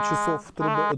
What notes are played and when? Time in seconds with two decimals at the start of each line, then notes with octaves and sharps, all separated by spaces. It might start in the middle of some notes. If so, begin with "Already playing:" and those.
Already playing: G#3
0.60 G#3
0.68 A3
0.74 G#3